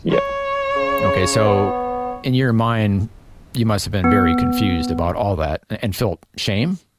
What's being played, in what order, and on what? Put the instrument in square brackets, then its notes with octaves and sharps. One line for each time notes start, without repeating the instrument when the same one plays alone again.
[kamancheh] C#5
[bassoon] C#3
B3
[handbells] B3